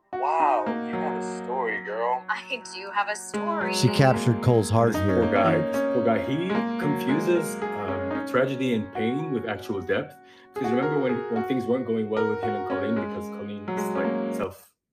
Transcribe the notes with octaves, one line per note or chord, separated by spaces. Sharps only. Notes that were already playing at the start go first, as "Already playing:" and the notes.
F#4
D#4
A#3
F#3
G#3
F#3
G#3
G#3
A#3
D#4
C#4
A#3
C#4
C#4
G#3
A#3
F#3
G#3
A#4
G#4
C#4
D#4
C#4
F#4
G#4
F#4
G#4
A#4
G#4
F#4
A#4
F#4
C#4
G#3
F#3
G#3
C#4
A#3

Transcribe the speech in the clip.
Wow, you have a story, girl. I do have a story. She captured Cole's heart this here. Poor guy. This poor guy. He confuses um, tragedy and pain with actual depth. Because remember when when things weren't going well with him and Colleen, because Colleen is like self